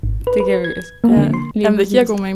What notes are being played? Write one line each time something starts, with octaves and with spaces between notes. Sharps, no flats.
G#1
B4
B4
G#6
A#3
D3
C6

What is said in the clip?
det giver jo god Ja. mening. Jamen, det giver god mening.